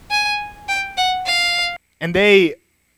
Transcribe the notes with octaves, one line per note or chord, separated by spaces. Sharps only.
G#5
G5
F#5
F5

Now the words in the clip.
and they